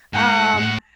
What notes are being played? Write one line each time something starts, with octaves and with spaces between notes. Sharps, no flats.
G#2 F#5
A2